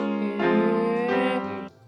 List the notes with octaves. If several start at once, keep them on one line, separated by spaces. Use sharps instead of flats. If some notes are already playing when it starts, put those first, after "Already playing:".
Already playing: G#3 C#4 F4 A#4
F3 G#3 C4 F4
G3 C4 G4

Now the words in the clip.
へえ。うん、